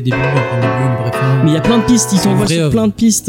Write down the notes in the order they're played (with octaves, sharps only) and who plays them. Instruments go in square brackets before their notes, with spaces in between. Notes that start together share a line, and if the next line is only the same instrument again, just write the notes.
[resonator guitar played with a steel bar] F#2 F#3 A3 C5
B4
C5
F#2 F#3 A3
B2 A3
B2 A3 B4
G2 F#3 A3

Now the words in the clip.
début, un vrai milieu, une vraie fin. Mais il y a Enfin, plein de pistes, il t'envoie sur plein de pistes.